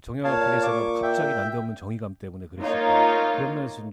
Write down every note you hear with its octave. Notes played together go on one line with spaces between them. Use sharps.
A#2 C#5 F5 A5
C#6 D6
E5 G5
A#3 D#4 F4 C#5